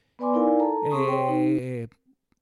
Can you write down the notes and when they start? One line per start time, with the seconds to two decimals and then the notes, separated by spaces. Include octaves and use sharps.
0.19 B3 B4 D5 G#5 C6 D6
0.34 D#4 E4 A#4 D5 F5 G#5
0.59 A4 A5 A#5
0.91 C4 G#4 C6 C#6 D#6
1.08 C#5 G5 C6
1.28 D#4